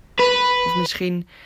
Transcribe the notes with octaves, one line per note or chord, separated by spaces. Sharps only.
B4